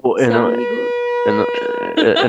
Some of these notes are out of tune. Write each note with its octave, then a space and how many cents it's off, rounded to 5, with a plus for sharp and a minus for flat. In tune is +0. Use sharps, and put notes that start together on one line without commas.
B4 -35